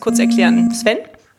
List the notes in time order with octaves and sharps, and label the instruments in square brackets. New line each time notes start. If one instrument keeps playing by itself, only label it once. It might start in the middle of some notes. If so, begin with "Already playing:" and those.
[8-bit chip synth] A#3